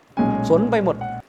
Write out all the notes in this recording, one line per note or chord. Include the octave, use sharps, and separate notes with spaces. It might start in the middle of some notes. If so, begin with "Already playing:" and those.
B1 A#2 G#3 C#4 G#5
F#5